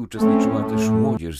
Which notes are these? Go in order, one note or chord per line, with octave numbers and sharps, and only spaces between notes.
A3 C4 C#4
A2 A3